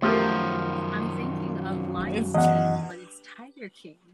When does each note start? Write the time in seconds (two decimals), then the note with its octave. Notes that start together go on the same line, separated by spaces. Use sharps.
0.02 F#2 D#3 F3 A3 G4 A#4
2.34 E2 D#5 F#5